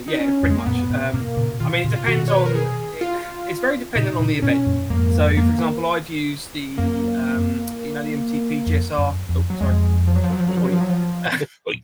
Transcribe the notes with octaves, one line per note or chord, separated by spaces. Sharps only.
D#4
C#4
F2 G#2
G#3
A#3
F#2 A#2 B3
G#2 B2
G#2 B2 A#3
A#2 C#3
B2 D#3 F4
A#2 C#3
F4
B2 D#3 F#4
C#5
B4
A#4
G#4
F4
A#2 C#3 D#4
A#2 C#3
G#2 B2 C#4
F#2 A#2
F2 G#2 A#3
A#3
F#2 A#3
F2
F#2
F2
F#3
F2 G#3
F3
F#3
F3
F#3
F3
F#3
F3
F#3
F3
F#3
F3